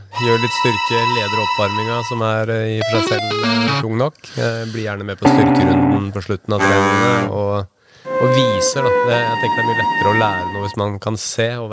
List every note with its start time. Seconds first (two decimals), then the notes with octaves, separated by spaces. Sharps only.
0.13 A#5 B5 E6
2.82 E5
2.95 E4
3.07 F#4
3.19 F5
3.31 G#4
3.43 A#3
3.67 C#3
5.25 C3 B3 C#4 D4
6.59 G2
8.09 C5
8.76 B4
9.20 A#5